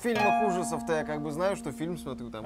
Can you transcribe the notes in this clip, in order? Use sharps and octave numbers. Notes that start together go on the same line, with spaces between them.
A#3 G#5